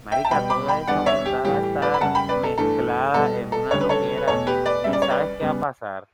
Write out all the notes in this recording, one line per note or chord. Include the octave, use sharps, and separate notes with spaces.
E5 G5
A5
B2 G3 B3 G5 B5
B5 D6
G5 B5
E2 D3 G3 B3 D5 F#5
C#5 E5
G4
A2 E3 G3 G4
G4
B4 D5
B5
F#2 C#3 G3 F#5 A5
G5 B5
B4 D5
A4
G2 E3 A3 A4
B2 G3 B3 A4
A4
D2 C#3 G3 C#5
B4
A4 C#5
B4
E2 B2 A3 A4 C#5
G4 B4
B4 D5
C#2 C#3 G3 E5
D5
C#5
B4 D5
C#3 G3 B3